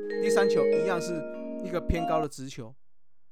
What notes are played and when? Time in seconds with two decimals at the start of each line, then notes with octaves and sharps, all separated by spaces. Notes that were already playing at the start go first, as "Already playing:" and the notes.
Already playing: G#3 D#4 G#4
0.10 G#3 D#4 A#4
0.26 A#4
0.41 A#4
0.57 C#5
0.72 A#3 C#4 F4 D#5
1.34 A#3 C#4 F4
1.96 A#3 C#4 F4 F5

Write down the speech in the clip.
第三球一样是一个偏高的直球。